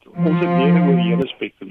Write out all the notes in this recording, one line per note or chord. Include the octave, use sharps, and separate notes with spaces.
F3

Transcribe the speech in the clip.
ons het lede oor die hele spektrum.